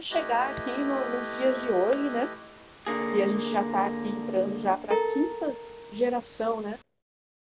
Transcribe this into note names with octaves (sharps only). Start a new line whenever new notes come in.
A3 E4 G4 B4 D#5
D3 A#3 G#4
A4 A#4 A#5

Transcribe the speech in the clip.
chegar aqui no, nos dias de hoje, né? E a gente já está aqui entrando já para a quinta geração, né?